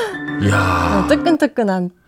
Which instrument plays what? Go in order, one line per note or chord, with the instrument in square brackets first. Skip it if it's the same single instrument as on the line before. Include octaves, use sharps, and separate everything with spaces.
[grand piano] D3 A6
D3 A6
C4 G6
F6
D3
C4 D6
D3
D3
C4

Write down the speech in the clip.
이야. 네, 뜨끈뜨끈한